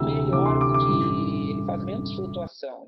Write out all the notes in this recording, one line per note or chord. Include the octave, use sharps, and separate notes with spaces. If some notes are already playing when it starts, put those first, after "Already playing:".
Already playing: D2 C3 E3 E6
D2 C3 E3 D6
C6
D6
D6
A1 G2 E3